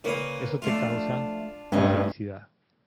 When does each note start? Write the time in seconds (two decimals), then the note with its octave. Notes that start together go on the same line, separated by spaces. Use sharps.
0.04 A#2 C#3 A#3 B4 C#5 D#6
0.62 F3 A3 D4 F4
1.72 G2 A3 C#4 D#5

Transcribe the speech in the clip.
Eso te causa infelicidad.